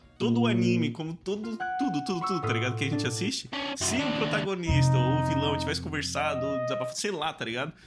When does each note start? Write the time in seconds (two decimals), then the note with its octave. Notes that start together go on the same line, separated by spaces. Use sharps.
0.21 A#2
1.43 F4
1.60 F#5 F#6 G#6 D7
2.21 B5 C#6 E6
2.42 A2 B3 F4 D#6 E6 B6
2.92 D4
3.53 C#4 D4
3.81 C2 F#2
3.99 D#2 D4
4.68 F2 C3 D#4
6.17 D#5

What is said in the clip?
todo o anime, como todo, tudo, tudo, tudo, tá ligado? Que a gente assiste. Se o protagonista ou o vilão tivesse conversado, ou sei lá, tá ligado?